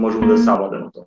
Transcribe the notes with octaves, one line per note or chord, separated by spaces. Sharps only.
A#3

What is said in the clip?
možemo da savladamo to.